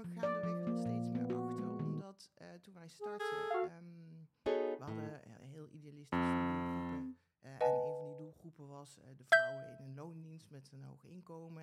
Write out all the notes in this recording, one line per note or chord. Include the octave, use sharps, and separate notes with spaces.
F3
D5
F3
A#3
A#2
B3
F#4
G#3
D#3
G#4
G#4 A4
F#4 F5
B3 D#4 F#4 G#4 A4 C#5
A2
F2 C4
B4 D#5 F#5 G#5 A5
E5 G6